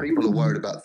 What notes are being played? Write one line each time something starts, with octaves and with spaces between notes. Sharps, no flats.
E4
D4
E4
G#3
D#3